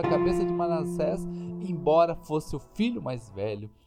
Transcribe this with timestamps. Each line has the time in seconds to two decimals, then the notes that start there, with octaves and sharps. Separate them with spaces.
0.04 F3 F4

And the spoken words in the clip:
a cabeça de Manassés, embora fosse o filho mais velho.